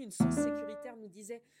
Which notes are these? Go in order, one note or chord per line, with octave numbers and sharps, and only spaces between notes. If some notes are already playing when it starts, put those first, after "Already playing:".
E2
D4